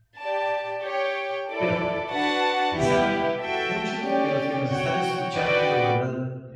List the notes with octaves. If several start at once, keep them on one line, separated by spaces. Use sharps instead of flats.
G4 D5 A5
G4 C#5 G5
E4 A4 D5
D4 F#4 B4 F#5 A5
B3 E4 G4 B4
F#4 A4 E5 G5
C#4 G4 D5 G5
F#4 C#5 G5
F#4 B4 D5 G5